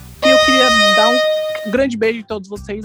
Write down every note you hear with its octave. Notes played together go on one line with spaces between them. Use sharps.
D#5